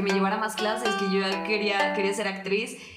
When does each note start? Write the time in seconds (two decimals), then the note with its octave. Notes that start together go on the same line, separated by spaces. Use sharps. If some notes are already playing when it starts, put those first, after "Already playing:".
0.09 G3
0.59 F#4
0.85 G4
1.32 E3
1.80 D4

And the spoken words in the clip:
me llevara más clases, que yo ya quería, quería ser actriz.